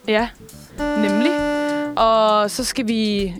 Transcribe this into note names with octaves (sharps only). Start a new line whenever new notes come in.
D4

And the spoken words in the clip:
Ja, nemlig. Og så skal vi...